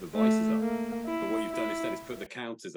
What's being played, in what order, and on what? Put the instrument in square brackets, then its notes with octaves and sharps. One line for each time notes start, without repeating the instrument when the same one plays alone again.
[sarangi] A3
A#3
E4
E4